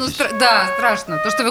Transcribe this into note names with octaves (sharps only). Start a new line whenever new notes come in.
C#5
D#5